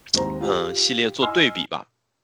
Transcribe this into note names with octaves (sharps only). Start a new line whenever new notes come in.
D#2 G#2 D#3 C4 A#5
F4 G4 F5
D#5 G#5 C6 E6 F6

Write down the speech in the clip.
嗯系列做对比吧，